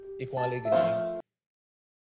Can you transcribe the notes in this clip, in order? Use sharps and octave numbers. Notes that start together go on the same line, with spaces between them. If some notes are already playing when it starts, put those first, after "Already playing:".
Already playing: G4
A5
E5
F3 A3 C4 F4 C5 F5